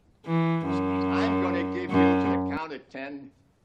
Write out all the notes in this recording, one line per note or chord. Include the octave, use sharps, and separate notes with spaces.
E3
F#2
F#2